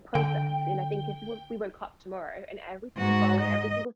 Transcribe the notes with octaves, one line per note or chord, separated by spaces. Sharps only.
D3 G5
G#2 F#4
D#5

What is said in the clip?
process. And I think if we woke up tomorrow and every single goal and every single